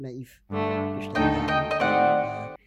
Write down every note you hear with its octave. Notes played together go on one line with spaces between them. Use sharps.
G2 D3 A3
D#2 D3 A3 D#4 A4 D#5 G5
D#5 G5
D#5
D#3 A3 C4 G4 D5 F#5